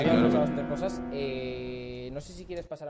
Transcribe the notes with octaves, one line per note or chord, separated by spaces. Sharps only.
D#3 F3 F#3 A#3 B3 E4